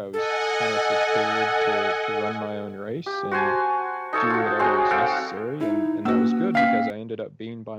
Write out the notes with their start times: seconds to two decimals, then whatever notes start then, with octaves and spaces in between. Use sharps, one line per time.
0.13 A4 D#5 F#5 G#5
3.06 G4
3.31 F#4 C5 G#5 A5
4.13 D#4 A4 C#5 A5
4.30 F4 F#4
4.59 F#3 G#3 C4 C5
4.91 F#4 A4 F5 G5
5.61 D#4 E4
6.05 A#3 F#4 B4 E6
6.55 C#4 F5 G5 B6